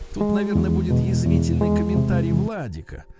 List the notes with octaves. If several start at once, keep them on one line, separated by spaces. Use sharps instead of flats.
G#3
E2
B2
E2
G#3
C3
E3